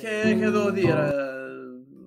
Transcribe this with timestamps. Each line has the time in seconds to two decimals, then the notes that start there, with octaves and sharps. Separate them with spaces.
0.22 A2 F#3 A3
0.84 D3 G3 C4 E4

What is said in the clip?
Che, che devo dire?